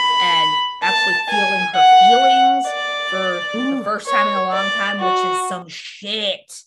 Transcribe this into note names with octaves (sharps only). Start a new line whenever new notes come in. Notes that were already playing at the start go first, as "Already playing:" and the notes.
Already playing: B5
A5
G#5
F#5
D5
C#5
D5
F#4